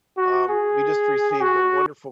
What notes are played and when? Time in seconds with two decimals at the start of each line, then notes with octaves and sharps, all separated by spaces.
0.17 F#4
0.49 G#4
1.41 F#4